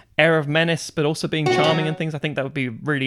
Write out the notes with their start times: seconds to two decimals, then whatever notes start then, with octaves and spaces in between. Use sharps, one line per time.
1.46 F#4
1.55 C#4
1.64 F#3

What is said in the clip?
air of menace, but also being charming and things, I think that would be really